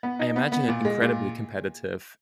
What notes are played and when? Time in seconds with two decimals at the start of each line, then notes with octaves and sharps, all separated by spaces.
0.03 B3
0.19 D#4
0.36 B3
0.52 B3
0.68 A#2
0.85 G#3
1.02 A#2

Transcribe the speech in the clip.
I imagine it incredibly competitive.